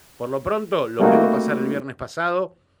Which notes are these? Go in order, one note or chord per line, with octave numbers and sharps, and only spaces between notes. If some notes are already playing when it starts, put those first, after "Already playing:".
G3 A3 A#3 C4 D#4 F#4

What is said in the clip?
por lo pronto, lo que iba a pasar el viernes pasado